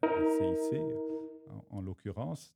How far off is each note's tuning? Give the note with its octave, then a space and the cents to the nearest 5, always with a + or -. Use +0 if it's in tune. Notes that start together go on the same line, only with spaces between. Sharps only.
D#4 +40 A#4 +0